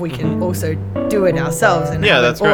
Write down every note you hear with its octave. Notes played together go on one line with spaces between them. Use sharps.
G2 A3 D#4
G2
B3 C#4 E4 C#5 D5
C#3 E3 B4
C#3 B4 D5 F#5 E6
C#2 G2 D#3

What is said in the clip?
We can also do it ourselves and Mm-hmm. Yeah, have an great.